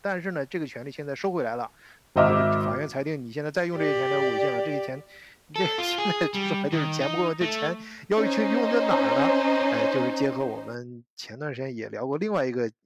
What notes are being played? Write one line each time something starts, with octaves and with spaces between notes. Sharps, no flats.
G#1 C5 D#5 E5 D6 F6
G4 D5
A4
F4
G#4
G3
D#3
D#4
A3
C#4 D#4 C5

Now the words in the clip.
但是呢，这个权利现在收回来了，这法院裁定你现在再用这些钱就违宪了。这些钱，这现在就说来就是钱不够，这钱要去用在哪儿呢？哎，就是结合我们前段时间也聊过另外一个。